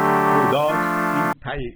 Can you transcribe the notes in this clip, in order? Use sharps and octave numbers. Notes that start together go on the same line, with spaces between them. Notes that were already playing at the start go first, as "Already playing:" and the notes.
Already playing: D3 F#3 A3 D4 G4
F3 A3 D4 F4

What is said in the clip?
خداست این پی،